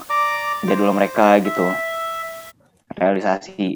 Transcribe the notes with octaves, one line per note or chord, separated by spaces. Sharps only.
D5 A#5 D6
C5
E5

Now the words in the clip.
jadwal mereka gitu. Realisasi.